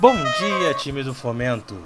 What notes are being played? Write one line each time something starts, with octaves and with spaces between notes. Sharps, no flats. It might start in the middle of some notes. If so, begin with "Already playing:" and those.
E5
D#5
C#5
C5
C#5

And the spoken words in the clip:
Bom dia, time do Fomento!